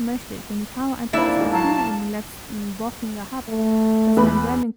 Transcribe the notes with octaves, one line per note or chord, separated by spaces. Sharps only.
D#2 A2 A#3 C4 D4 E4 E5
D#2 G#2
A2 F#3 F5 A5
A3
E2 B4 B5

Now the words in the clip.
möchte ich. Und ich habe einfach das Gefühl in den letzten Wochen gehabt, dass mein Branding